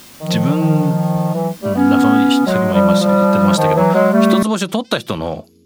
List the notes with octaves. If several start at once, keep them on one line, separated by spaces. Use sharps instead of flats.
D#3 F3
E3 F#3
G3 A3
B3 C#4
F#3 G#3
F3 G3
F3 G3
D#3 F3
E3 F#3
F#3 G#3
G3 A3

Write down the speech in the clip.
自分だそのさっきも言いました言ってましたけど一つ星を取った人の